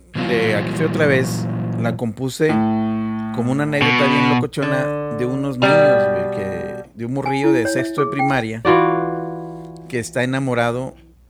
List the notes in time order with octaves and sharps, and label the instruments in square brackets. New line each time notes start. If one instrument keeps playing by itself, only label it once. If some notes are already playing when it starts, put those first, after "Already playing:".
[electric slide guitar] A#2 E3 F#3 G3 F4
[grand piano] A2
[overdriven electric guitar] B2
[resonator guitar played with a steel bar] D3
B2 G3 A#5
[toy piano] G#5
E4
C#5
E5
G#4
G5
[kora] E3 F4 F#4 D5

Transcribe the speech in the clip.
de Aquí estoy otra vez, la compuse como una anécdota bien locochona de unos niños, güey, que de un morrillo de sexto de primaria que está enamorado